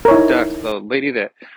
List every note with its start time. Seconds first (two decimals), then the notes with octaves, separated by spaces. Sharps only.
0.05 A#4
0.08 C#5
0.11 E4
0.14 D#4